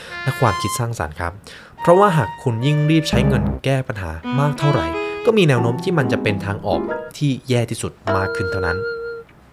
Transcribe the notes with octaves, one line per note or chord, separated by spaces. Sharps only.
F4
C6
A#5
D5
C2 D3 G3 G#3
B3
E4
G#4
C3 E3 F3 F#4 A5
G3 G#3 B3 C4 D#4 F#4
G2 E3
G#3 A#3 C#4 E4 F4 G4
A#4 B4 D#5 A#5 F6 G#6
E3 E4 A#4 F6